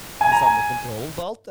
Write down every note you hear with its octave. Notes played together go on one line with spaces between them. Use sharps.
G#5
A#5
G#5